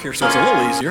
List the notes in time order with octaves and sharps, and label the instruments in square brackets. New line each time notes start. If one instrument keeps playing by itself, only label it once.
[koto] A#3 [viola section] C#4 F4 [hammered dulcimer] G#4 F5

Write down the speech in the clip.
here, so it's a little easier